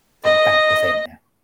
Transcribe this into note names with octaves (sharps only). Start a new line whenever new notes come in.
D#5